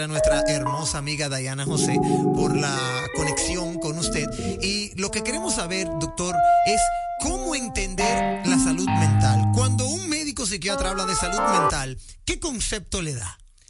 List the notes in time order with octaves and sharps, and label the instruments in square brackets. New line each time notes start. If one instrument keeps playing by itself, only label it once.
[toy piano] D#5
D4
B5
[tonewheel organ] B2 D3 F3 G3 F#4 G#4
B4 D6 A#6
C#4 G#4 A#4 C5 B5
E4
B2 A3 E5
F#2 G3 A#3 F4
[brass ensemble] A3
E4
F5
C4
[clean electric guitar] G3 F5 A#5
C4
G#2 G5 A#5
[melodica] C#4
G#4
A4
F5
A#3 C4 D4 A4
D4 G4 B4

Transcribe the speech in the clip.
a nuestra hermosa amiga Dayana José por la conexión con usted. Y lo que queremos saber, doctor, es cómo entender la salud mental. Cuando un médico psiquiatra habla de salud mental, ¿qué concepto le da?